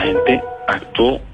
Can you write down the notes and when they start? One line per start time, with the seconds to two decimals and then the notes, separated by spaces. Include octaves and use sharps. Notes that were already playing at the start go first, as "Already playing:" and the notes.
0.03 A#4
0.15 B4
0.26 F#5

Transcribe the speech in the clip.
gente actuó